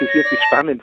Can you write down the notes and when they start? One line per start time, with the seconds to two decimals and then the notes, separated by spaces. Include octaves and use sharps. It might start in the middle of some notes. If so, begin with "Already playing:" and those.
Already playing: C#5
0.09 A#6
0.24 D5
0.40 A5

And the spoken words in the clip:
ist wirklich spannend,